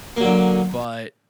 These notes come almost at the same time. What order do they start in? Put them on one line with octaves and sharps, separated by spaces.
A#3 F#3 D3